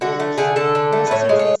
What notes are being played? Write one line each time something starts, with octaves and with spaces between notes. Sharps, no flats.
D3 F#4
A3
D3 G#4
D3 A4
D3
A3
B4
A2 C#5
G#3
C#5